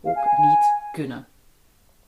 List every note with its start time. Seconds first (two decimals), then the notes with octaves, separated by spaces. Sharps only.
0.05 F5
0.16 G#5
0.26 G#5